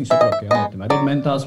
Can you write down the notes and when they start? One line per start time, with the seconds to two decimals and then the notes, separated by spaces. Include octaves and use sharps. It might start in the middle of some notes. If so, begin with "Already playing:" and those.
0.10 E3 E5
0.21 D#5
0.32 E5
0.51 G#3 B3 D#5
0.90 F#3 D5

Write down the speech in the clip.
Viņi saprot, ka jaunietim arī ir mentāls